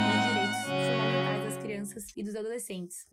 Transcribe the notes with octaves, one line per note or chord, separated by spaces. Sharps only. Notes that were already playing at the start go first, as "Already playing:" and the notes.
Already playing: A2 G#3 C4 D#4 F#5
C#3 F#3 C#4